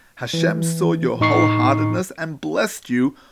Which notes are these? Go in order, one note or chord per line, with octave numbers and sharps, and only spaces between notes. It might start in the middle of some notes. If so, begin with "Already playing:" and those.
E3
A2 D#4 C#6 C7